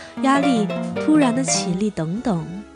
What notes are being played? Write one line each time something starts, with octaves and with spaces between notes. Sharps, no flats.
A#3
F3 E5
D5 F5
F3
C5 E5
A#3
G3 A#4 D5
E3
C5 E5
E3
D5 F5
G3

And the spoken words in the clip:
压力、突然的起立等等，